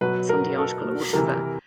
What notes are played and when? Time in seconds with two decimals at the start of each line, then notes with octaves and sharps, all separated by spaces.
0.01 B2 F#3 B4
0.29 A#4
0.58 A4
1.13 C3 E3 A#4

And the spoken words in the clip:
Sunday article or whatever.